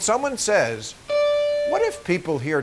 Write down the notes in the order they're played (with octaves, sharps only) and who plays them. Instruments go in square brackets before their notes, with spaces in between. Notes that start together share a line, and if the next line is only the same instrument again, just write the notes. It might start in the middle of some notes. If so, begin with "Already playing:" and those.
[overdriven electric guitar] D5